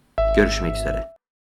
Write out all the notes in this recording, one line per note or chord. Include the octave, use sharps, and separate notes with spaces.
G#1 E5